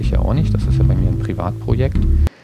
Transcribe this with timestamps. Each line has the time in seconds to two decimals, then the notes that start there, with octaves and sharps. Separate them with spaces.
0.03 A#1
0.36 G#1
0.62 C2
0.83 A#2
0.98 A1
1.71 F#2
1.95 D1